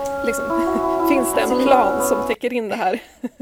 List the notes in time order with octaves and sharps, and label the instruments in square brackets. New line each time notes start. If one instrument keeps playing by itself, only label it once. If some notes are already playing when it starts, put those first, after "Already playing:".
Already playing: [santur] C#4
E4
F#4
E4
E4
F#4
D4
B3
C#4
B3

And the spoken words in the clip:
liksom, finns det alltså, en plan som täcker in det här?